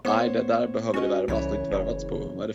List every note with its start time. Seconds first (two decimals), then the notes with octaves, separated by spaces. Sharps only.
0.05 B3 C5 C#5
0.94 C#4 F#4 D#5
1.28 C2 C#3 E3 C#5
1.71 F#1